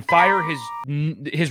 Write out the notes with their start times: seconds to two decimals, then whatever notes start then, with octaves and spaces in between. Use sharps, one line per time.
0.09 B5
0.14 D6
0.19 A#5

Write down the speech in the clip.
fire his his